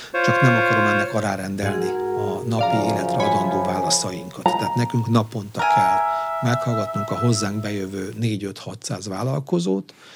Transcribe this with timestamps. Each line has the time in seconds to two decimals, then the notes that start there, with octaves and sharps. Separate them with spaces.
0.14 F4 C5 C#5
1.63 G#2 F#4 G#4 A#4
2.59 F#2 C#3 F3 D5 F5 A#5
3.20 C#5 G#5 B5
4.46 A#5
5.59 A#4 E5 G#5